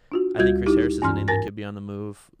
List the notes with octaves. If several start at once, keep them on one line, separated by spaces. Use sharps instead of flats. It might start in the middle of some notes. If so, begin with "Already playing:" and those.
D4 F4 F#4
D2 G3 F4 F#4 G6 G#6
D#4 E4 G4
G2 E3 C#4 A#5 C6 F6
G#2 A#4 G#5 A6 A#6